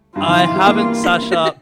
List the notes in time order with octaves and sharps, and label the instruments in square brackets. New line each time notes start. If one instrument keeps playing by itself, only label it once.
[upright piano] G2 [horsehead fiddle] F4
[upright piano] E3
E3
G3
A#3